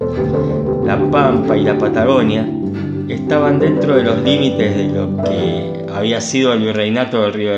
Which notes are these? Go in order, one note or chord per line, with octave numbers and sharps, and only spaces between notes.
E1 A4 C5
D2 G4 B4
D3 A4 C5
A3 A4 C5
E1 G4 B4
D2 F#4 A4
D3 G4
A3 F#4 A4
F#2 G4
D3 F#4 A4
A3 G4
E4 F#4
F#2
D3
A3
E4
G2
D3
G3
C4
G2 G4
D3 F#4 A4
G3 A4 C5
C4 B4 D5
G2 G4 B4
D3
G3 B4 D5
G2
G2
D3
G3
G2
E5
A2 B4 D5
E3 G4 B4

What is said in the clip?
La Pampa y la Patagonia estaban dentro de los límites de lo que había sido el virreinato del Río de